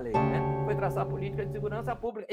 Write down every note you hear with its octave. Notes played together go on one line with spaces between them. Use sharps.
D2 C#3 G4 C#5 A5